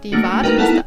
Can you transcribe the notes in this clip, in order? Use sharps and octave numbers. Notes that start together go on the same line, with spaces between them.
A3 A#3 D4 F#4
A#3 D#4 A#4 B4 G5
B3 E4 A4 A#4 F#5 A5